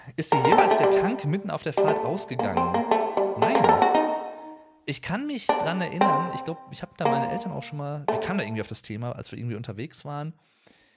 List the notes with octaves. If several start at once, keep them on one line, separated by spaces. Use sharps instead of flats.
A#4
A#4
A4
G4
A3
G3
G3
A3
A#3
C4
A#3
A3
G3
A3
A#3
A#4
A4
F#4
D#4
D4
C4
A#3
A3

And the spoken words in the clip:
Ist dir jemals der Tank mitten auf der Fahrt ausgegangen? Nein. Ich kann mich dran erinnern, ich glaube, ich habe da meine Eltern auch schon mal, wir kamen da irgendwie auf das Thema, als wir irgendwie unterwegs waren